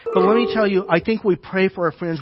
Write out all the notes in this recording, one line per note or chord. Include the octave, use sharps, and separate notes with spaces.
A#4
A4
G4
C#4
G4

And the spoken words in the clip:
But let me tell you, I think we pray for our friends.